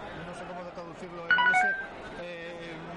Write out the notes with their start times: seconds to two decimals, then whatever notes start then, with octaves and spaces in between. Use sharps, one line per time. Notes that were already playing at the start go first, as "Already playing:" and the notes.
1.31 F#6
1.38 B5
1.46 F#6
1.54 F#5
1.61 G6